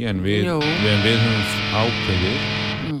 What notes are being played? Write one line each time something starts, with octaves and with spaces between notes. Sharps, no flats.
G#2 D3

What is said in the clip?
en við, við, en við höfum ákveðið mm.